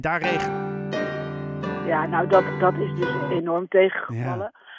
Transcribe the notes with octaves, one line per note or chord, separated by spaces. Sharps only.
F2 D3 G3 G5
F2 D3 G3 D#5
F2 D3 G3 D5
F2 D3 G3 B4
D2 C3 F3 B4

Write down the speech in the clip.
daar regelen. Ja, nou dat, dat is dus enorm tegengevallen.